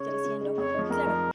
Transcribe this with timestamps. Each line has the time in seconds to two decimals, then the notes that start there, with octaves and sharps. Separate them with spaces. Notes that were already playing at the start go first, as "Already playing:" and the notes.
Already playing: C#3 C#5
0.08 G#3 D#4
0.25 C#3
0.41 G#3 D#4
0.58 F2 C#5
0.74 F3 G#3 D#4
0.90 F2 A#4
1.06 F3 G#3 D#4